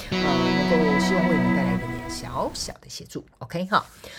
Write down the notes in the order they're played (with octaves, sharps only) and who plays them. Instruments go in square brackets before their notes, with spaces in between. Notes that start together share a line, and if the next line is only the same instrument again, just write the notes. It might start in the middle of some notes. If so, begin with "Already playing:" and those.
[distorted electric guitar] F#3 [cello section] B3 E4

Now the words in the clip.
呃，能够希望为你们带来一点点小小的协助，OK 哈。